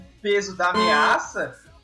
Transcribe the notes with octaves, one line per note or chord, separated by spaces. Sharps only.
A3 C6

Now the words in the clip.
peso da ameaça